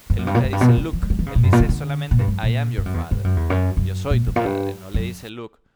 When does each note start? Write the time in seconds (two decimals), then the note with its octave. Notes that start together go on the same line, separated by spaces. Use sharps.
0.10 G2
0.19 F#2
0.27 G2
0.35 A#2
0.44 F#2
0.52 G2
0.61 B2
0.68 A#2
0.77 C#3
0.93 E3
1.03 G3
1.10 F#3
1.19 E3
1.26 C#3
1.35 A#2
1.43 F#2
1.53 A#2
1.60 C#3
1.69 D3
2.11 A#2
2.19 G2
2.28 F#2
2.43 A#2
2.78 G2
2.86 F#2
2.94 E2
3.11 G2
3.24 F#2
3.37 E2
3.50 F#2
3.77 F#2
4.11 A#2
4.27 G2
4.36 A#2
4.45 G2
4.94 F#2